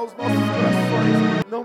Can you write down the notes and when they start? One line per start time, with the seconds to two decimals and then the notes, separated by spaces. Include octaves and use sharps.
0.17 A2 G#3 C#4 D#5
0.51 B2 F#3 B3 D#4
0.85 D#3 F#3 A3 D#4 D#5